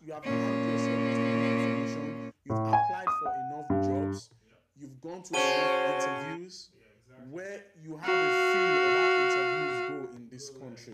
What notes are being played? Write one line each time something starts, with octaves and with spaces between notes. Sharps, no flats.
A#2 C#4
A2
G#5
D#6
F#5
G2
C#3 C#4 F#4 C5 A5 D#7 G7
F#4 F5